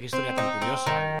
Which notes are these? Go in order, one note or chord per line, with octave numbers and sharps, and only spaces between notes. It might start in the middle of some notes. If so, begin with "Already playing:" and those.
C4
D#4
C4
D#3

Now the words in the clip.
qué historia tan curiosa, digo,